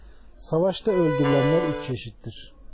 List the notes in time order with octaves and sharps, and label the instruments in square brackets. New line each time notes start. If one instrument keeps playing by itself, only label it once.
[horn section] B4
[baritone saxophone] D3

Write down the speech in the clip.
Savaşta öldürülenler üç çeşittir.